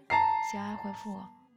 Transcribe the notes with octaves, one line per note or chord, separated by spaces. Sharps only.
A5 A#5 C7